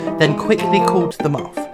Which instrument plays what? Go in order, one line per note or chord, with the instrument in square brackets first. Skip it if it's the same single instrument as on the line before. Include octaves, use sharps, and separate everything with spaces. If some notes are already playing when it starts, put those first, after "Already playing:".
Already playing: [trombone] E3 [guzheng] G3
[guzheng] G#3
[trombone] F3 [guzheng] A3
[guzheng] A#3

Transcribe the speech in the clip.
then quickly cooled them off